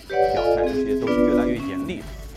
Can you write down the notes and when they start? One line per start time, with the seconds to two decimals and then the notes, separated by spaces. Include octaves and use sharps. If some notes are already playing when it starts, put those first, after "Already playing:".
0.10 G4 B4 C#5 D5 F#5
0.36 F4 A4 D5 D#5 F5 G#5
0.64 C4 G#4
1.07 B3 D4 F4 B4 D5
1.60 C#4